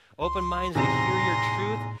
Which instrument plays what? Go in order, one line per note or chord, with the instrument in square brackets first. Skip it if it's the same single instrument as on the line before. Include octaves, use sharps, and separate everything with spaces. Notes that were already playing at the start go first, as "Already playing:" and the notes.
[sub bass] C#2 [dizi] C6
[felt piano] B1 E2 C3 [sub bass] A2 [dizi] G#5 [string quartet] A#5 C6 A#6